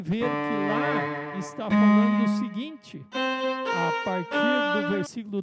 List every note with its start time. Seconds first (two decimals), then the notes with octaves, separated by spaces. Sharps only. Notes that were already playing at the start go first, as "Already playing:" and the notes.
0.21 D3
1.70 G#3
3.13 C4 C5
3.66 A#4
4.31 D4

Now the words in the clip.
ver que lá está falando o seguinte, a partir do versículo